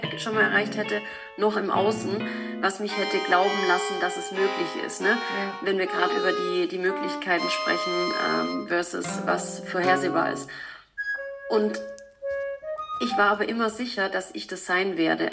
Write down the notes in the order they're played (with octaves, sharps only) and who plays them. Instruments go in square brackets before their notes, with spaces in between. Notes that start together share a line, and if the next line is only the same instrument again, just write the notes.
[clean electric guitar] D#3 D5 D#5 B5 C6
C#3 F3 G3 A3 C4
A4 C#5
B1 A2 B3 F4 C#5
A3 B3 F4 F#4 B4 D#5
[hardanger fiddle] D#4 C6 [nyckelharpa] G#4 G5
[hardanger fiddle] B5 C#6
[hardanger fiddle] G#3 C4 [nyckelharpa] B5
[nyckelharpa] F#4 [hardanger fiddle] A#4 G5
[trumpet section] G#4
[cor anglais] D4
[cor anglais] D#5 [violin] C6
[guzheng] F3 G3
C#3 F#4
[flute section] G#6
C#5
C#5
D#5
D#6
G5